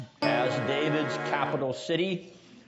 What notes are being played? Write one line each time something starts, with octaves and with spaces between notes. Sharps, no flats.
A#2 D3 D4 F#4 C#5 D#5 G#5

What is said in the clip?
as David's capital city